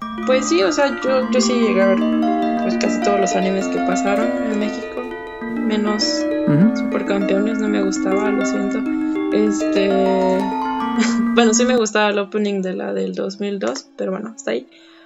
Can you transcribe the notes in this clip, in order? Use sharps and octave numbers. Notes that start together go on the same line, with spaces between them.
A3 D6
F4 D#6
D4
D#6
D4
D4 F6
F4
F6
F4
D6
A3
A#3 C6
G4 D6
A#3
G4 C6
A#3 C6
D#4 D#5
D#4
G4 F5
A#3 D#5
A#3
D#5
F4
D4 D#5
F4 F5
F4
D#5
A4
A4 D#5
C4 D#5
C4 F5
C4 D#5
C4 D5
F4 D#5
C4
A4
F4 D#5
A4
A4
F4
A4
A#3
D4
A4
F4
D#4 D5
D#4 D5
A4
A3
C4
C4
A4
D#4
C4 D#5
C4
C4
D#4
D#4
C4
G4
C4
C4 D#5
C4
C4
D#4
D#4
G4
D#4
D#4
A4 D#5
A4 D#5
C4 F5
A4 A#5
C4 A#5
C4
A5
A4
C4 C6
A#3 D6
A#3
A#3
A#3
A#3
A#3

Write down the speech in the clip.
pues sí, o sea, yo, yo sí llegué a ver pues casi todos los animes que pasaron en México, menos Ujú. Supercampeones, no me gustaba, lo siento. Este, bueno, sí me gustaba el opening de la del 2002, pero bueno, está ahí.